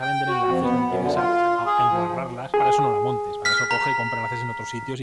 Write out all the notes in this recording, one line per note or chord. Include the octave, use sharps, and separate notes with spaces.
G5
F#4
F2
B3
F#2
D3
F4
G#4
F3
G#4
F6 B6
A#5